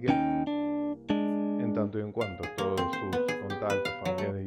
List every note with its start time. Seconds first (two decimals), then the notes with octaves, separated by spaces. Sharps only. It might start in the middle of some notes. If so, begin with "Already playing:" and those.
0.08 D#2 C#4 D#4 G5
0.47 D4
1.10 G#3 D4
2.21 F5
2.43 G#4
2.58 A#3
2.77 C4
2.93 C5
3.13 B3
3.28 G#4
3.50 G4
3.70 B4
3.85 F5
4.05 F#3
4.18 A3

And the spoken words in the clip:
que, en tanto y en cuanto todos sus contactos familiares